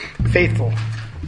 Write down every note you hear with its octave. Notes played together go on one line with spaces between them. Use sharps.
A#2
F#3
A2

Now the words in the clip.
faithful